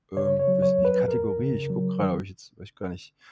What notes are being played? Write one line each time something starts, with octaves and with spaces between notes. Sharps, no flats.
C#3 C#5
C#5
F#3
C#5
F2
B4
F2 A#4
C#3
F#3
D#3